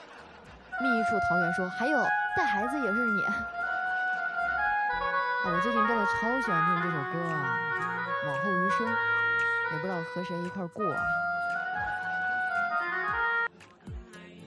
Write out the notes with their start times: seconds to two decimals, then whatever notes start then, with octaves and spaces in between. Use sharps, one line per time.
0.73 F#5
0.78 F5
1.41 F#5
2.04 G#5
2.17 F#5
2.30 G#5
2.62 D#5
2.67 F5
3.52 F5
3.63 F#5
4.16 F5
4.26 F#5
4.37 F5
4.48 F#5
4.58 G#5
4.89 B4
5.01 C#5
5.12 B4
5.46 D#5
5.52 C#5
5.76 G#4
5.84 A#4
6.44 F#4
6.48 G#4
6.75 F4
6.80 F#4
7.43 A#4
7.70 F#4
7.79 G#4
7.88 A#4
7.97 B4
8.07 C#5
8.69 B4
8.85 A#4
9.60 A#4
9.64 B4
10.79 D#5
10.91 F5
11.55 F#5
11.65 F#5
11.75 G#5
11.86 F#5
12.50 F5
12.70 D#4
12.80 F4
12.92 F#4
13.03 G#4
13.13 A#4